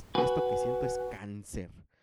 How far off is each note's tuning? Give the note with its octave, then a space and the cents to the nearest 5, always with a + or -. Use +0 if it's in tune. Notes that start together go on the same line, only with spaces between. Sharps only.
F#4 +15 B4 +0 G#5 +0